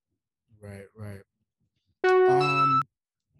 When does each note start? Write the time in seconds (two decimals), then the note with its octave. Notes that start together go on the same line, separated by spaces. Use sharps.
2.04 F#4
2.40 E6